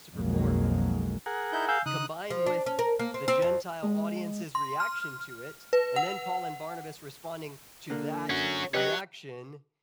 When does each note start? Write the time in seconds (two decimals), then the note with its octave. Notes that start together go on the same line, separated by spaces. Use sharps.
0.15 B1 F2 D#3 F#3 G#3 A#3
1.26 G#4 A#4 F#5
1.52 D#4 E4 G6
1.68 F5 G#5 E6 G6
1.86 C#3 D#4 D#6 F#6
2.30 F3
2.46 D4
2.66 C#4
2.79 A#4
2.99 A#3
3.14 C4
3.28 C4
3.42 F2
3.83 G#3
4.55 C6
4.80 F6
5.73 B4
5.96 F#5
7.90 D3 A#3
8.30 C#4 F#4
8.74 G4 B4 C#5 D#5 F#5